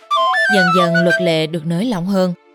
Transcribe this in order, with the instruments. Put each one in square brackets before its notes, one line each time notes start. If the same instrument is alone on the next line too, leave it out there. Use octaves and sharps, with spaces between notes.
[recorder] D6
[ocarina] E5 [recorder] C6
[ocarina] F#5
[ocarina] E5 [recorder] A6
[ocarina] F#5 [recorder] G6
[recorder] F#6
E6
[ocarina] E5 [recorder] D6
[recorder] F#6
G6